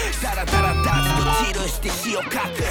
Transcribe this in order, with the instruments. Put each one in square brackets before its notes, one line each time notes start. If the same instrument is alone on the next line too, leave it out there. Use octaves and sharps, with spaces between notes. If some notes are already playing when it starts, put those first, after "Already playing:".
[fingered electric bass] E1 D#2 [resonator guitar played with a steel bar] G4 [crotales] D6 D7
[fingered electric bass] C#3 C#4 [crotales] F#6 F7
[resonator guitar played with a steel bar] D#3 F#3 [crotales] A#6
[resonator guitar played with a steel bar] A4 G5 A5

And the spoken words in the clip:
ダラダラダスとチルして詩を書く